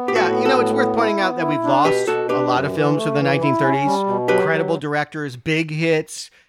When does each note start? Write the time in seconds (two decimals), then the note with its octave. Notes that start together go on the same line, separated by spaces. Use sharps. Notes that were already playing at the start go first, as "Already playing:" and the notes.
Already playing: B3
0.08 A2 G4
0.15 F#4 A4
0.30 B3
0.45 F#4 A4
0.53 A2
0.75 B3
0.98 E4
1.19 B3
1.41 E4
1.64 D4
1.85 B2 G4 B4
2.07 B2 F#4 A4
2.29 D4 G4 B4
2.51 F#2
2.74 E3
2.96 A3
3.18 E3
3.41 E4
3.63 C#4
3.85 G3
4.07 B2
4.28 F#3 G4 B4
4.51 F#3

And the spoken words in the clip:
Yeah, you know, it's worth pointing out that we've lost a lot of films from the 1930s. Credible directors, big hits,